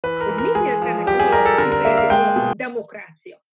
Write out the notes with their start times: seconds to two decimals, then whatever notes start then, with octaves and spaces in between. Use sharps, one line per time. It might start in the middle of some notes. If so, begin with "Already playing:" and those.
0.04 E3 B4
0.21 A#4
0.29 E3
0.38 A#4
0.55 G#3 G#4
0.82 F3
1.06 G3 G4
1.20 G#4
1.32 G3 A#4
1.46 A4
1.58 D3 A#4
1.72 A#4
1.85 A#3 E5
1.97 F5
2.10 G#3 G5
2.36 B2